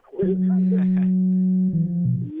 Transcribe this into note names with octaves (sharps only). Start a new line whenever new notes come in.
F#3
E3
F3
B2